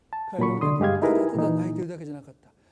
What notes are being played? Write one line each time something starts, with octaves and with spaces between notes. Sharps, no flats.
A5
A#2 F#3 B5 C#6
C2 D3 C6 D#6
G2 G#3 G4 F5 G#6
D#4 E4 G4 G#4 A#4 B4
A#2 E3 D#4